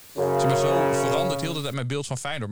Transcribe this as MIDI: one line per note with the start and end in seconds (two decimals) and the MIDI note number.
0.18 1.31 42
0.18 1.58 49